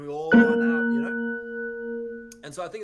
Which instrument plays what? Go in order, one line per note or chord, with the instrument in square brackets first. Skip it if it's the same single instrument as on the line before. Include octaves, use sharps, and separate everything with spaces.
[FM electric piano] A#3 A#4 F#6